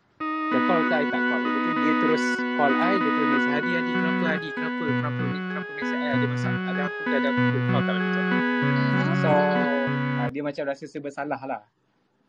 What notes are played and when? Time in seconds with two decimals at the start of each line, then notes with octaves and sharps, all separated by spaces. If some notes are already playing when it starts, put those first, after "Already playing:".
0.20 D#4
0.51 B3
0.82 F#4
1.14 B3
1.45 D#4
1.76 B3
2.08 F#4
2.39 B3
2.69 D#4
3.01 B3
3.32 F#4
3.63 B3
3.95 F#3
4.25 G#4
4.57 B3
4.88 B2
5.19 F#3
5.50 G#4
5.82 B3
6.13 B2
6.44 F#3
6.75 G#4
7.06 B3
7.37 B2
7.69 F#3
8.00 G#4
8.31 B3
8.62 C#3
8.93 F#3
9.25 G#4
9.55 B3
9.87 C#3